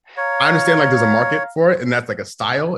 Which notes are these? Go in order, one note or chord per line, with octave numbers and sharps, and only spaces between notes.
C#5 F5 A#5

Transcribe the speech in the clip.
I understand like there's a market for it, and that's like a style.